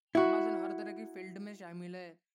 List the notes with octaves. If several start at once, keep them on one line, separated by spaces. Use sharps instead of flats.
E4 F#4